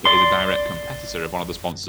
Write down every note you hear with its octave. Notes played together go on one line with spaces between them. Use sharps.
D5 C6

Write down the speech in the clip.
that is a direct competitor of one of the sponsors